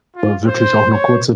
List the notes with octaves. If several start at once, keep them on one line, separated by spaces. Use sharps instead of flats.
F4
C5
C#5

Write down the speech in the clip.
äh, wirklich auch nur kurze